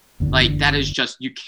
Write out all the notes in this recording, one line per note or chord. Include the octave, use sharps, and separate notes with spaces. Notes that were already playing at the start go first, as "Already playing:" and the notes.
F#1 E2 D3